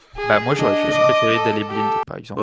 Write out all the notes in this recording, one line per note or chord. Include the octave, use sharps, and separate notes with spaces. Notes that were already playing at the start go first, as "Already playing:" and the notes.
G#4
D4 D#5
D#5 D6
A4
G4 A4